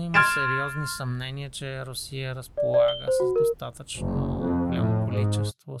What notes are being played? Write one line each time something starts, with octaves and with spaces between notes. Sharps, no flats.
C6 F6 G#6 A6 D7 E7
D5
D5
G7
C5
F#4
A#4
F#1
F2
A2
G#2